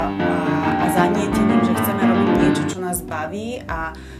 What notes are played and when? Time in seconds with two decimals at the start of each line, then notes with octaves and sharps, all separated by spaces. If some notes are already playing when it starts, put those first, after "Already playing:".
Already playing: G2 G3
0.19 F2 F3
0.46 D3
0.63 D#2 D#3
0.80 D#2 D#3
0.97 F2 F3
1.15 G2 G3
1.32 A2 A3
1.49 A#2 A#3
1.75 A2 A3
2.01 A#2 A#3
2.14 G2 G3
2.26 F2 F3
2.40 D3
2.53 D3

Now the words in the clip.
a, a zanietením, že chceme robiť niečo, čo nás baví a